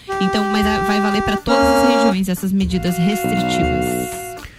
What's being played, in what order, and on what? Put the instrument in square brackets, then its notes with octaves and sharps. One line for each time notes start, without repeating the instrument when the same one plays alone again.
[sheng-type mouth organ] G4
A#3 C#4 F6
[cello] F#4 F5
[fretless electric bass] B1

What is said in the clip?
Então, mas ah, vai valer para todas as regiões essas medidas restritivas.